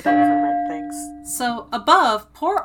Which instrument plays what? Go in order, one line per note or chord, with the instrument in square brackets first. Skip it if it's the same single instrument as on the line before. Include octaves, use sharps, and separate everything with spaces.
[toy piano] D4 D5 F5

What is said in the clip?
don't ferment things. So above, poor